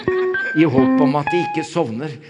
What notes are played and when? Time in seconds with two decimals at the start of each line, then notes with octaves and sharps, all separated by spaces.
0.08 F#4
0.34 G6
0.78 C4
1.27 G#5